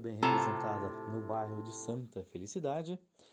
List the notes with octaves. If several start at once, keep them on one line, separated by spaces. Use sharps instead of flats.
A2 C3 F4 A4 A5 A#5